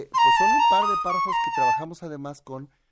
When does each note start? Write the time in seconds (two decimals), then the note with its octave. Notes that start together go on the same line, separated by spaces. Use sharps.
0.13 C6
0.17 A#5
0.36 A5
0.58 A#5
0.82 D#6
1.04 D#6
1.09 C#6
1.27 C6
1.32 A#5
1.50 A#5
1.54 A5